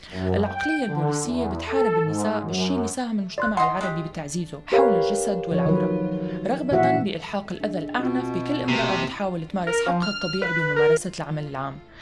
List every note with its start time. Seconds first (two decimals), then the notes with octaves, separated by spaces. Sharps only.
0.10 F#2
0.44 G5
0.87 D3
1.22 E2
1.65 A4
2.03 G#2
2.43 F#2
3.38 D5 C6 F#6
3.57 D#5 F#5 C6
3.81 G#3 G4
4.72 G4 A#4 B4 C#5 F5
5.51 F3 C#5
5.66 D#3 F#3 B4
6.71 A#2 E3 F#4 E5 F#5
7.60 D4 G#4 D#5
7.96 B2 B3 C4 F4
8.68 C3 A#3 C7
9.67 A#4
9.86 F3
10.03 F6
10.42 B4
10.76 A#4